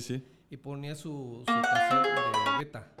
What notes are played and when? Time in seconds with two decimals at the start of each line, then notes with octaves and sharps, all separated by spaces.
1.48 A#3
1.64 F#5
1.75 F4
1.91 C4
2.04 G#4
2.16 C#5
2.34 B5
2.46 C#4